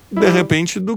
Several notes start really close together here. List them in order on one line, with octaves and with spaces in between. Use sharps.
E4 G3 G4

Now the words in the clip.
de repente do